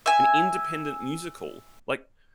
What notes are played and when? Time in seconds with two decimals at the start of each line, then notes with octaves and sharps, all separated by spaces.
0.06 E5 G#5